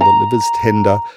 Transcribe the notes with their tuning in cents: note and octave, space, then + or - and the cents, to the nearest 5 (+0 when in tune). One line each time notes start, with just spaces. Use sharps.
A#5 +0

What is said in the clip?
The liver's tender.